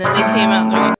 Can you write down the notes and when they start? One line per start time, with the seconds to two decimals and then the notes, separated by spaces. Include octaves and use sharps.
0.04 C3 G3 G#3 D5
0.16 A2 A3 C#5 G5
0.73 F#2 D3 D#3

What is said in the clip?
then they came out and they're like,